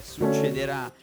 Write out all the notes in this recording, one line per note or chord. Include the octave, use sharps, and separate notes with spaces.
D3 A3 C#4 F#4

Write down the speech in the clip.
succederà